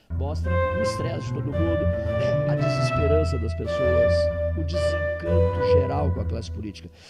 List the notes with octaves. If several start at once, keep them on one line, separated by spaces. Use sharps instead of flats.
E2
E2
F2 C5
G2
A2
B2
A2
B2
A2
F2 D5
E2
F2
A2
A2 D5
B2
D3
D3
C3 E5
B2
E2
D5
E2
F2
E2
E2
D5
F2 B4
G2
F2
G2
F2
E2